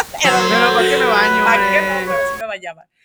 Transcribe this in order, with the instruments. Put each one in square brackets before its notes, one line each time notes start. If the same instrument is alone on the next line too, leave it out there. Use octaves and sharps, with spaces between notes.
[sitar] F#3 [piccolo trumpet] C5
[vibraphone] A4 A#4
[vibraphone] G4 [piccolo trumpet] B4
[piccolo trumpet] C#5